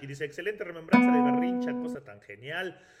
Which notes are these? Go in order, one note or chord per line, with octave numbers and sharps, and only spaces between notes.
B3